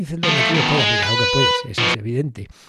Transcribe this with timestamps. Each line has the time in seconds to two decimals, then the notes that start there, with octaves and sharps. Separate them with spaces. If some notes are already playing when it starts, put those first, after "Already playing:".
0.24 F3 A3
0.55 B2 D#3
0.79 G#3
1.03 B4
1.78 B2 F3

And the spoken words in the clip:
hice el donativo. Puedo, hombre, claro que puedes, eso es evidente.